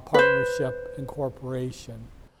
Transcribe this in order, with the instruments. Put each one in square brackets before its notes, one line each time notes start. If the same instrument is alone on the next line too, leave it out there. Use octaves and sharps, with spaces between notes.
[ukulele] B4 C5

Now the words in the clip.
partnership, and corporation.